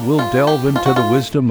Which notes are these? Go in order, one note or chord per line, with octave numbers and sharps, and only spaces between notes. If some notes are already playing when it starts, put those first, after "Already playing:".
Already playing: G3 A#3 D4
F4
G4
F4
F#4
F4